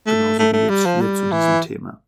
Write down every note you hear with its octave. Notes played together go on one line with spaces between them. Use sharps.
A3
A3
A3
G3
F3
G3
E3